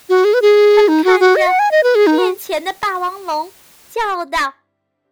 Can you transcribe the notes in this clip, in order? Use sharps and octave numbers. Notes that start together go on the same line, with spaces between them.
F#4
G#4
B4
G#4
D#4
F#4
F#4
D#5
F#5
G#5
D#5
B4
G#4
D#4
F#4